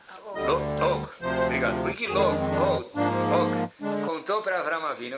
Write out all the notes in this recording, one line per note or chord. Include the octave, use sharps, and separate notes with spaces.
D2 D3 G3 D#5
C5
D2 C3 F3 C5
F2 D#3 G#3 G#4
G#4
D4
C4
D4
G#2 F3 A#3 D4
D3 G#3 D4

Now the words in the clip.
Ah, Og. Og. Obrigado. Por que, que Log, Og, Og contou para Avram Avinu?